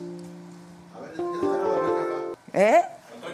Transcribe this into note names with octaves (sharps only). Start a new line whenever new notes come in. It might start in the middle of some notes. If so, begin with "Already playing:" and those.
Already playing: F3 D4
F4
D4 G4
A4
C5
F4 A4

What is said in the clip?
A ver, jefa. ¿Eh?